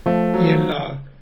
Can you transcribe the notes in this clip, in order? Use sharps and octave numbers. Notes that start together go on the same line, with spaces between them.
F3 A3
F#3